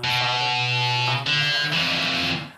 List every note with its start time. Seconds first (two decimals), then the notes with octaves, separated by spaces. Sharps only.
0.04 B2
1.27 D3
1.72 F2 E3